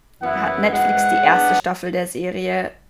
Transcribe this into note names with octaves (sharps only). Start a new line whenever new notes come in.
F#2 E3 B3 E4 F#5
G#2 E3 G#3 F#5
E3 G#3 B3 D4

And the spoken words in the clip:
hat Netflix die erste Staffel der Serie